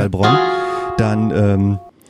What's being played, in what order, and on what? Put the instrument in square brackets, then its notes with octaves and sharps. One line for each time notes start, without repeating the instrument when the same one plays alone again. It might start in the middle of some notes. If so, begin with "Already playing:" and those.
[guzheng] F4 F#4 G#4